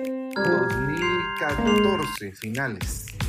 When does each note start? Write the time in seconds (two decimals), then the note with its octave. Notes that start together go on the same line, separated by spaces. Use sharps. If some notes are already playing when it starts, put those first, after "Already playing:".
Already playing: C4
0.36 G3 A#5 F6 G#6
0.45 F3
0.55 G3
1.01 C6 G6 C7 F7
1.58 A#3
1.65 G#3 C6 G6 C7 F7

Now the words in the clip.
2014, finales.